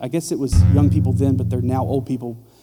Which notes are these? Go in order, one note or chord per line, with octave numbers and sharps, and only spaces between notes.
F2 A2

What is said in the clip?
I guess it was young people then, but they're now old people.